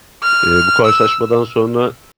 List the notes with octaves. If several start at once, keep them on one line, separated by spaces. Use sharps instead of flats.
F6
E6